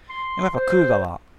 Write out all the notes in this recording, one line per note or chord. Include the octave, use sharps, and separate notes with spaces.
C6
C5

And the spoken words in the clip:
でもやっぱクーガは